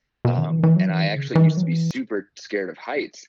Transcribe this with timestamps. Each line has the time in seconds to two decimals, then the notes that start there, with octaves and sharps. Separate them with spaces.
0.25 B2
0.38 D#3
0.50 E3
0.59 D#3
0.63 E3
0.76 F#3
0.90 E3
1.03 D#3
1.16 C#3
1.35 E3
1.46 D#3
1.57 F#3
1.63 E3